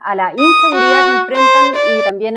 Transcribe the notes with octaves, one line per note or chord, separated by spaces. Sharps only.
D#6
F#4
C5
D5